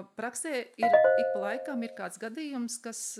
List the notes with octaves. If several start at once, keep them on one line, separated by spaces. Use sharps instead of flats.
F5
D#5
C5